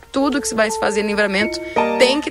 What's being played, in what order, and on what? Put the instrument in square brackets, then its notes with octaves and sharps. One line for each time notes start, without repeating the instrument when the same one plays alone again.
[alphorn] A4
[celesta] A5
[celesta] E4 F4 D#5 [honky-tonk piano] C#7
[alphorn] G3 [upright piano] A#3 [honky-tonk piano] D#5 A5 [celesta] A#5 D7 D#7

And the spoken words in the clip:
tudo que se vai se fazer em livramento tem que